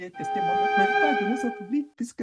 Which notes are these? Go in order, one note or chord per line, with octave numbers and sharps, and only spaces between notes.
G#4 G5